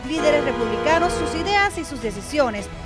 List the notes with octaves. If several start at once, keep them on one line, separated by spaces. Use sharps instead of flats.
F3 A#3 F4 G#4 A#4 B4